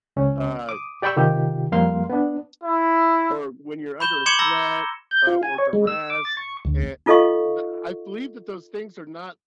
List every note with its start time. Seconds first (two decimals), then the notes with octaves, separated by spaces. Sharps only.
0.16 C#2 C#4
0.69 D6 D#6
1.02 G4 D5 G5 B5 C#6 E6
1.16 C3 D#3 F4 G4
1.72 F2 G3 A#3 F5 C6
2.10 B3 D4
2.63 E4
4.00 B5 C#6 G6 E7 G7
4.26 C6 D6 G#6 C#7 E7 G7
4.39 A#5 B5 E6 A#6
5.11 G6
5.27 F4
5.43 G#5
5.58 C#5
5.73 G#3
5.87 E6
6.10 D6
6.25 A6
6.37 C#6
6.65 D2
7.06 D#4 F4 A4 D#5 F5 C#6